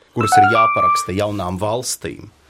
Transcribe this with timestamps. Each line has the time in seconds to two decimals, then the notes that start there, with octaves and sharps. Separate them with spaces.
0.21 E6
0.32 F#5
0.44 F6
0.55 D6